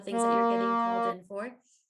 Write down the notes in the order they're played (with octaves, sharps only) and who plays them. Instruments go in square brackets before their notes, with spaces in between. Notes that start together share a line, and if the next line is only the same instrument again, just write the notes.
[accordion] A#3